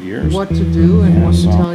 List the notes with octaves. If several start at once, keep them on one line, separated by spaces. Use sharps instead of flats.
D#2 D#3
E2 E3
F2 F3
E3
F3
E2 E3